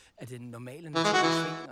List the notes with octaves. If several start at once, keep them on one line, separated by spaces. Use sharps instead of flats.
E3
G#3
F#4
E3